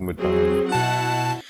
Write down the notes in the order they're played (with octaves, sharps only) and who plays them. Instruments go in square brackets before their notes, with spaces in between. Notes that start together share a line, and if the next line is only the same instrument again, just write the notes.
[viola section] F#3 C4 G#4
[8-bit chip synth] B2 A5 [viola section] E4 F#5